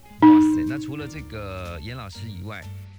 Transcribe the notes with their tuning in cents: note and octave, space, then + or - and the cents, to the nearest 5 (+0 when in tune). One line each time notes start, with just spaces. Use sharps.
D#4 -10